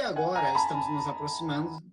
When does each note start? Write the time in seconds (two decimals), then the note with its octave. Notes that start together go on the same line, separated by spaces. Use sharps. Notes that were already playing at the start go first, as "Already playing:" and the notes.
0.16 F#5 G#5
0.35 G#5 A#5
0.55 A5 B5